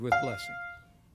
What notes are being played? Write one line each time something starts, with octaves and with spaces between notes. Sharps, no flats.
F5